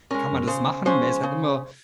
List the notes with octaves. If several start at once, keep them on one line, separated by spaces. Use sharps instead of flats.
G#3 C#4 A#4
C#3 C5
F3 G#3 C#4 C5
C#3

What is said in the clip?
kann man mhm. das machen, weil es halt immer